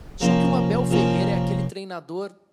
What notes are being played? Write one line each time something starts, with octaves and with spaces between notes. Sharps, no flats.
C3 F3 A#3 C#4 F4
C3 F3 A#3 C#4 F4